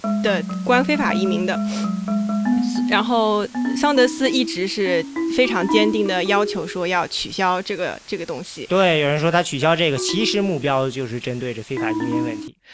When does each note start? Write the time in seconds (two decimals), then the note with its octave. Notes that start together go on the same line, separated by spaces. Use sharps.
0.04 G#3
0.27 F#3
0.49 F#3
0.72 F#3
0.95 G#3
1.02 A3
1.10 G#3
1.25 G#3
1.55 G#3
1.76 G#3
1.84 F#3
2.08 G#3
2.29 G#3
2.45 B3
2.52 A3
2.75 B3
3.55 B3
3.65 C#4
3.96 D#4
4.25 E4
4.86 C#4
5.16 E4
5.45 F#4
5.61 C#4
5.69 D#4
5.76 E4
6.06 F#4
6.26 F#4
6.35 G#4
9.96 F#4
10.09 E4
10.21 F#4
11.77 E4
11.89 D#4
12.00 C#4
12.12 D#4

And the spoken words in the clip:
的关非法移民的，然后桑德斯一直是。非常坚定的要求说要取消这个这个东西。对，有人说他取消这个，其实目标就是针对着非法移民问题。